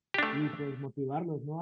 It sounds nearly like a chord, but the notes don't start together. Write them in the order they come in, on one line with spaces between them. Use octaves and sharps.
G4 D4 A3